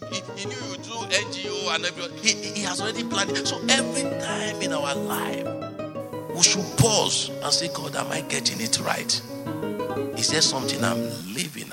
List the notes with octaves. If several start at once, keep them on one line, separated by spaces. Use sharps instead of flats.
D#5
B2 C#5
G3 A#4
B2 G#4
C#4 E4
B2 D#4
G3
G4
B2
B4
A#4
C#4
D#3 G#4
G#3
D#3
C#4
D#3
G#3
D#3
C#4
E3 G4
A#3 E4
E3 E4
C#4 G#4
E3 G4
A#3
C#5
E3 D#5
C#4
E5
E3 D#5
G#3
E3
C#4
E3
G#3
E3
C#4
D#3 E5
G3 E5
D#3 D#5
B3 C#5
D#3 B4
G3 A#4
D#3 G#4
G#4
B3 G4
E4
C#3 G4
G3
C#3
C#4
C#3
G3
C#3
C#4
B2 D#4
A#3
B2
C#4
B2
A#3
B2
C#4
D#3 E4
G#3 A#4
D#3 B4
G4
C#4 G#4
D#3 G4
G#3 E4
D#3 E4
C#4 G#4
A#2
A#3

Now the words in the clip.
He, he knew you do NGO and everything. He, he has already planned it. So every time in our life, we should pause and say, God, am I getting it right? Is there something I'm leaving